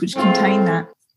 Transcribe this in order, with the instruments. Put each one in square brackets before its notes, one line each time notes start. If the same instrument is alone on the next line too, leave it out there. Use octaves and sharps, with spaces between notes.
[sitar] A2 G#3 F4 [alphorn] C4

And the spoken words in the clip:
which contain that.